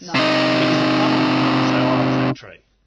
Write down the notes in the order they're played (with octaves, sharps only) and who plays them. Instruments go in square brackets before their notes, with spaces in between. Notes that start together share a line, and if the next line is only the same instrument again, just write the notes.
[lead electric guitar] C3 D#4